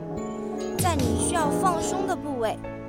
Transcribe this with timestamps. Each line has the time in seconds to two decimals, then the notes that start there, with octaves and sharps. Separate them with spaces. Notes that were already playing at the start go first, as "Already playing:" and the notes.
Already playing: G#3
0.08 C#4 F#4
0.31 G#3
0.52 C#4 F#4
0.74 A#2
0.96 F3 G#3 B3 D4
1.18 A#2
1.40 F3 G#3 B3 D4
1.62 G#3
1.84 C#4 F#4 B4